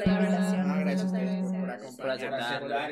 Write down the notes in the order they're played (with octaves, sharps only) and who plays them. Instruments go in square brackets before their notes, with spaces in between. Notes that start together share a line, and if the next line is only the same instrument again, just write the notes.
[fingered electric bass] F#3 G3